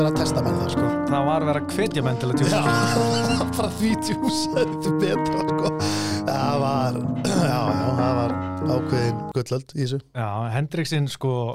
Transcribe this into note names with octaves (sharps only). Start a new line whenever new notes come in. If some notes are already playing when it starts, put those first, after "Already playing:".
Already playing: D#3
F1
F3
D4
D4
F#2
F3
A#3
D3
A#2
A#3
F2
F2
D#4
D#4
D#3
D#3
D#4
D#3
G#2
G#2
B2
B2
G#1
D3
F#2
F#2
F#2
D#3
G#3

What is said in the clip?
verið að testa menn þar, sko það var verið að hvetja menn til að djúsa Já, bara því djúsaði því betra sko. það var já, já, það var ákveðin gullöld í þessu Já, Hendriksinn sko,